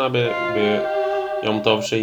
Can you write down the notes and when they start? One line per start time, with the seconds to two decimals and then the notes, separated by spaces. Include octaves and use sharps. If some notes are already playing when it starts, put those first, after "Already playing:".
Already playing: C5
0.25 F4 D#5
0.61 G4
1.69 D5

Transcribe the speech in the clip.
Yom Tov.